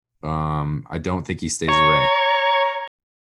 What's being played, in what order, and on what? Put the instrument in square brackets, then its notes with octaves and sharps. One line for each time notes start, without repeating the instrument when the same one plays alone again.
[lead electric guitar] C#5 [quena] A#5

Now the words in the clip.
Um, I don't think he stays a Ray.